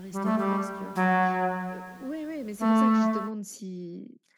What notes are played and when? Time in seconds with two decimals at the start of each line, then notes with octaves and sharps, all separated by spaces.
0.13 G3
0.25 A3
0.38 G3
0.96 F#3
2.60 A3